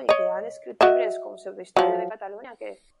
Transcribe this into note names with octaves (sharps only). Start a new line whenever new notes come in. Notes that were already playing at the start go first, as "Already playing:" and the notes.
C#5 D#5
F#4 D#5 E5
F3 F#3